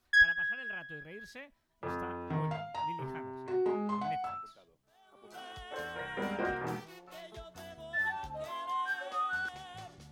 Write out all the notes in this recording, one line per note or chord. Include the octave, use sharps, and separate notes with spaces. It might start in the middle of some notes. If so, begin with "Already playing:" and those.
G#6
F2
D#3
F5
A#5
C3
F#4
G#3
C6
F#5
E6
D4 A4 C5
A#4 C5 A#6
G3 G#3 B3 C4 D4 A#4
A#3 C4 F#4 A#4 C5 D#5
E2 B2 G#3 A#3 D#4
A6
A5
D#5
C6
C6
G6
C#5
D#6
F#6